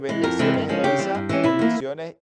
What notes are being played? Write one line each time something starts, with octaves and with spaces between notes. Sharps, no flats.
E3 G#3
F2 A#4
C3 E3 G#3
G2
F3 G#3 C#4
C#3 G4
E3 G3 C4
G2
E3 G#3 C#4
C3 E4
E3 A#3